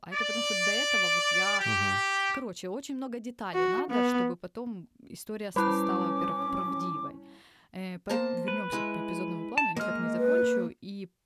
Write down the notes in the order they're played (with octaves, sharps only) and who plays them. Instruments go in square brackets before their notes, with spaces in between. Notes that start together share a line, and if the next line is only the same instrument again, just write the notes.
[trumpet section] D5
G4
[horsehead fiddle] F#4
B3
[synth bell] G3 E4 A5 [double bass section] C#4 [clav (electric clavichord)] B4 [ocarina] D6
[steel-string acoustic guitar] A#3 C5 A5
[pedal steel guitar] B4
[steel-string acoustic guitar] G#3 E4
[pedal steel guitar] A5
[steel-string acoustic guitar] G#3 D#5 [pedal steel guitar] A#3 F6
[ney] B4